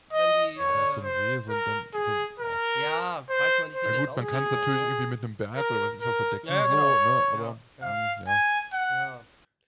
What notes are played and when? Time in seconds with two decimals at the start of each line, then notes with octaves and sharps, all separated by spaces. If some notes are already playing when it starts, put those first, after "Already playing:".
0.13 D#5
0.58 C#5
1.04 C5
1.49 A#4
1.94 G#4
2.40 A#4
3.30 C5
3.75 C5
4.21 G#4
5.57 A#4
6.01 A#4
6.47 C#5
7.82 F5
8.28 G#5
8.73 F#5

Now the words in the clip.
Wenn die, Ja, aber auf so einem äh, See, so ein, dann, so ein, boah. ja, weiß man nicht, wie Na das gut, man kann es natürlich ne? irgendwie mit einem Berg oder weiß ich was verdecken, Ja, ja, so, genau. ne? Aber Ja, ja. hm, ja. Ja,